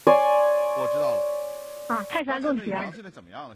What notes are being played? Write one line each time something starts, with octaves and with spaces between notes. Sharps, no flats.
C#5 D5 G#5 C6